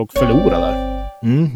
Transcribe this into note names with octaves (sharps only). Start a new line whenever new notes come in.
G1 C4 C#5 D5 G5